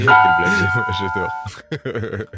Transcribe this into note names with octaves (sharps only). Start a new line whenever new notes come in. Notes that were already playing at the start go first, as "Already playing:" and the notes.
F#5 A5 B5 F6